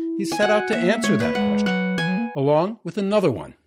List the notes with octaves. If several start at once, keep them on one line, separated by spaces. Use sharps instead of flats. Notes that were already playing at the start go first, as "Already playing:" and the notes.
Already playing: E4
G#5
F#4 F#5
A#3 E5
G#3 C#5
A#3 B4
G#3 F#5
F#3 F#5
E3 G#5
F#3
A#3